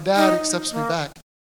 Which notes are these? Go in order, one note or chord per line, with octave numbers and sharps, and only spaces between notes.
D#4
A#3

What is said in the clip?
dad accepts me back.